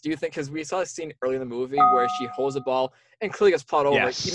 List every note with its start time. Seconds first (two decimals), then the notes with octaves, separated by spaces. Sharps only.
1.78 F#5 D#6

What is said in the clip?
Do you think because we saw a scene early in the movie where she holds the ball and clearly gets plowed over, Yes.